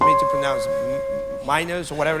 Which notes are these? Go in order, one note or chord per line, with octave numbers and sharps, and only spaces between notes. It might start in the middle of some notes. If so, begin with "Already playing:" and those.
C#5 C6